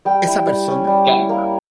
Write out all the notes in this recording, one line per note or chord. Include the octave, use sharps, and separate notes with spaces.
G3 G5
E4
G3
C#4
G3
E4
A#3